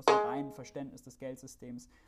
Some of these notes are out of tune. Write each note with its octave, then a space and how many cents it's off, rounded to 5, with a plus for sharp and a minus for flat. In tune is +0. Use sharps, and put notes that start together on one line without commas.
G#3 +15